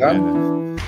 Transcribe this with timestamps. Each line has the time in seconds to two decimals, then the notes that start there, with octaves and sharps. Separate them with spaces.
0.05 E3 D4
0.35 E3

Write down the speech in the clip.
ναι.